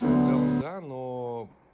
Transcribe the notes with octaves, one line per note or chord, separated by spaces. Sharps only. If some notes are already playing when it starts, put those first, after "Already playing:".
D2 D3 F#3 B3